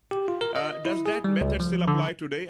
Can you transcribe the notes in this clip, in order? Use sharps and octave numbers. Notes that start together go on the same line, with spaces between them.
G4
F4
A#4
D#5
E4
G#4
G3
C#2
F3
D3